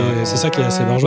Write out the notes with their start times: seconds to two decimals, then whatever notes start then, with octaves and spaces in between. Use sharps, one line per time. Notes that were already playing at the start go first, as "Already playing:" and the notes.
Already playing: E3
0.51 F#3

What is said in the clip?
ouais, c'est ouais. ça qui est assez barjot.